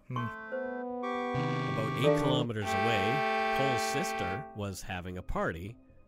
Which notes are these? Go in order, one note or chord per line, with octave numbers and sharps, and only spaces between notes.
A3 C6 C#6
B3 C5
G4 C#6 D6
C3 D#3
D#3 D4 A4 D5 F5
A3 G4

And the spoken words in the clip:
Hmm. About eight kilometers away, Cole's sister was having a party